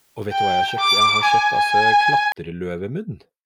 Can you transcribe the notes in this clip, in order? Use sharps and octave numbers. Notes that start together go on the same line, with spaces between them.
G5
D6
G#5
G#5